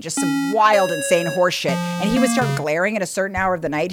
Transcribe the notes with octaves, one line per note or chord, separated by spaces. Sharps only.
C#4
C#5
F3
A#3
C#3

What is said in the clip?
just some wild, insane horse shit. And he would start glaring at a certain hour of the night.